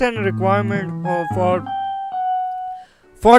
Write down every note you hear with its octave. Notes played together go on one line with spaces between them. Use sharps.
A2
E3
G#5
G#2
C4
G5
F#5